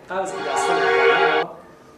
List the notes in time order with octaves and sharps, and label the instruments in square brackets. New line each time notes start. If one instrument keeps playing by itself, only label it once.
[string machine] G4 A#4 F5 F#5 G#5 C#6